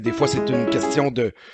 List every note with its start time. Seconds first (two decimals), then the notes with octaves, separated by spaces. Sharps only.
0.06 E4
0.21 G#4
0.37 G#3
0.52 C#4
0.67 E4
0.83 G#4